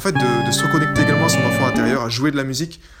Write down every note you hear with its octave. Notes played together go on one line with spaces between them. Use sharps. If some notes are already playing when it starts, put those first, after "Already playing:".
C#3 G3 G#5
A4
A2 C3 E3 F3 G#3 A4 D5
C#4
A#3 D4 E4 G#4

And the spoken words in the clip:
fait, de, se reconnecter également à son enfant intérieur, à jouer de la musique,